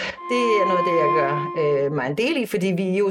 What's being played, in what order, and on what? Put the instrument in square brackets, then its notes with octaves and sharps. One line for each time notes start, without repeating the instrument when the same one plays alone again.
[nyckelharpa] F4 C6